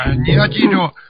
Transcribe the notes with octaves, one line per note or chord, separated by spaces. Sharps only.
B2
C#3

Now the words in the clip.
你要记住，